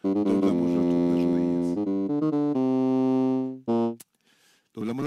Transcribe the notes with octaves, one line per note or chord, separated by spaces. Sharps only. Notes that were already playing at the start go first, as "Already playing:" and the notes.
G2
G#2
G2
G2
F2
G#2
G2
D3
D#3
D3
C3
A#2